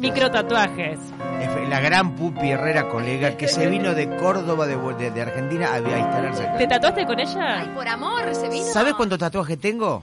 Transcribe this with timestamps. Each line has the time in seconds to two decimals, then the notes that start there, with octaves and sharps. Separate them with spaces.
0.04 C#3 F3 G#3 C#4 C5
0.18 C5
0.33 A#4
0.47 C#5
1.19 C3 F3 C4 C#5
1.33 E5
1.46 C#5
2.36 E3 A#3 C#4 F5
2.55 E5
2.75 C#5
3.52 C#3 F3 A#3 C#4
4.11 C5
4.30 G#4
4.49 A#4
4.68 A#2 F3 G#3
5.27 C5
5.56 A#4
5.85 C#3 F3 G#3 C#4 G4
6.00 F4
6.14 G4
6.29 G4
6.43 F4
7.01 F3 G#3 C#4
7.60 G4
7.89 G#4
8.18 F3 A#3 C#4 A#4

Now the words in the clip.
micro tatuajes. La gran Pupi Herrera, colega, que se vino de Córdoba, de, de, de Argentina, a, a instalarse acá. ¿Te tatuaste con ella? Ay, por amor, se vino. ¿Sabes cuántos tatuajes tengo?